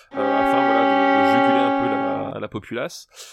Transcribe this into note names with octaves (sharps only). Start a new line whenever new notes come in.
C#4 G4